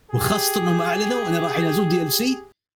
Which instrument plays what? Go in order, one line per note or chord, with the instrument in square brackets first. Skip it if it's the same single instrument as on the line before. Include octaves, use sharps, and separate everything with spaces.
[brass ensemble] G4 G#4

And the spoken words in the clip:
وخاصة إنهم أعلنوا انه راح ينزلون DLC